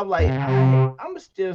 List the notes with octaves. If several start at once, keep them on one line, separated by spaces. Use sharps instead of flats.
E2
C3
C#3
C3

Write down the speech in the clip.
I'm like I I'm still